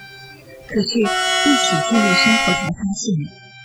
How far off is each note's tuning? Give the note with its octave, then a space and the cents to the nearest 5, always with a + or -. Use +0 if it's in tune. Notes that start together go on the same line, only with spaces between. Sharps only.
F#4 +0 E5 +35
C#4 -40 F5 +0